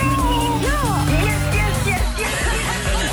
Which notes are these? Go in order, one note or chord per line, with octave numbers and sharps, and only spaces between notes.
F2 B2 C#4 D4
G2 D3 D4